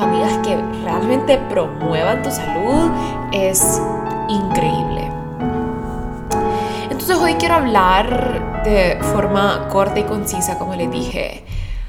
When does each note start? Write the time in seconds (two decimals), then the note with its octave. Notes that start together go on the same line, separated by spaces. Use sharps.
0.01 A2 F#3 A3 G#5
0.91 A2 F#3 A3 A5
1.80 F#2 D#3 A3 D#4 F#5
2.03 E5
2.25 F#5
2.48 G#5
2.71 B2 G#3 C#4 A5
3.60 C#3 F#3 A3 E4 G#5
4.06 A5
4.50 D#2 C#3 G#3 B3 G#5
5.40 E2 B2 A3 F#5
6.30 G#2 F#3 A3 G#5
7.20 F#2 E3 B3 G#5
8.10 E2 B2 A3 F#5
8.54 E5
9.00 C#2 C#3 G#3 D#4 D#5
9.89 F#2 E3 B3 F#5
10.34 G#5
10.79 B2 F#3 B3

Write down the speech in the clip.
amigas que realmente promuevan tu salud, es increíble. Entonces hoy quiero hablar de forma corta y concisa, como les dije,